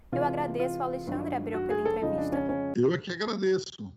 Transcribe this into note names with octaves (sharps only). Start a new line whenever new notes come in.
C3 E3 G#3 F4
F4
G2 D#3 F#3
F#4
G#4
A4
F2 C#3 F3 G#3 D#4
D4
C#4
C#4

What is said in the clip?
eu agradeço ao Alexandre Abreu pela entrevista eu é que agradeço.